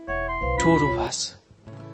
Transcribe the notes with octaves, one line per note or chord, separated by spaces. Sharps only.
E1 C#5 E5 F#5
C6
B1 C#3 B4 C5 F5
D#1 C2 C#4 F4 B5
F4 C#5